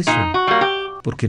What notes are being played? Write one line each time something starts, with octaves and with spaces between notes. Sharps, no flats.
A#2 D#4
F#4
G3 A#3
G4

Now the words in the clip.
eso, porque